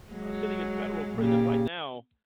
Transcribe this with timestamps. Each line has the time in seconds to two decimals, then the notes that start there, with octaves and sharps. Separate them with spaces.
0.10 F#3 G#3
1.16 A#2 C#3 G4